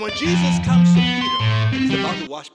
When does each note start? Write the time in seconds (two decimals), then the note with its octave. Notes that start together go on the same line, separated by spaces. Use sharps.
0.09 D5
0.25 F2
0.67 F3
0.95 B3
1.22 C6
1.40 A2
1.72 C4
1.90 G3
2.07 D#4